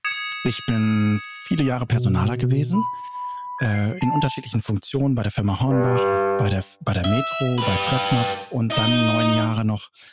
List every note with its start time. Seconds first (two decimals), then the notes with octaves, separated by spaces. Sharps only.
0.04 D#6 G#6 C#7 E7 F7
1.92 B2
2.73 B5
3.13 B5
3.59 G#6
3.74 C7
4.01 A5
5.67 G2
7.04 E5
7.58 G4 B4
8.71 D#4 D#5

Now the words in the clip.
Ich bin viele Jahre Personaler gewesen, äh, in unterschiedlichen Funktionen bei der Firma Hornbach, bei der, bei der Metro, bei Fressnapf und dann neun Jahre noch